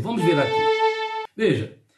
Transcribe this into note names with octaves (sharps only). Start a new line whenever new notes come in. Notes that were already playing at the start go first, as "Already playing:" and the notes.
A4